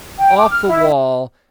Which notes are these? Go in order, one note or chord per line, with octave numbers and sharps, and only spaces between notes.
G5
D6
F6
E4